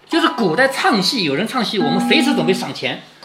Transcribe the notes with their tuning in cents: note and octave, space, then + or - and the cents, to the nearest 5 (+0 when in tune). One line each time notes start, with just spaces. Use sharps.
G#5 +0 B5 +0
B3 -35 G#5 -45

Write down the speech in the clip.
就是古代唱戏，有人唱戏，我们随时准备赏钱。